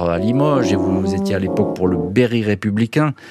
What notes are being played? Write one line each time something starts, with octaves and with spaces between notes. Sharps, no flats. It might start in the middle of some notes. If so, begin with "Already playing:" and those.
E4 F#4 C#5
F3 F#3 C#4 D4 E4 F#4
G3
A2 D#3 F3 G#3 C#4 F#4
A#2 D3 A#3 C#4 A4